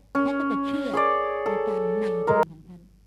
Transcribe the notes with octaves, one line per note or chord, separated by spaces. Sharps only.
C#4
G#4 C#5 D5
A4
G#3 A#4